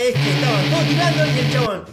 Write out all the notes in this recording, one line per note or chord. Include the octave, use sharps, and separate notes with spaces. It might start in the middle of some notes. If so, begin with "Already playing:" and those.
C#2 D3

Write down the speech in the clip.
es que estaban todos tirando y el chabón